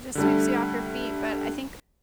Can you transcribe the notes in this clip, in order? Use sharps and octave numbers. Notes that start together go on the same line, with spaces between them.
D3 G3 A3